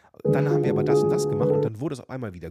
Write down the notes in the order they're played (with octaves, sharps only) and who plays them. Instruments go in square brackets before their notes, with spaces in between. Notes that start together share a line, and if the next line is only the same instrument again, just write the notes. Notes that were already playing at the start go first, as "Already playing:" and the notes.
[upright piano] D2 D3 G#4 B4
F4 G#4
D2 D3 D4 F#4
F4 G#4
D2 D3
D2 D3 B4
A4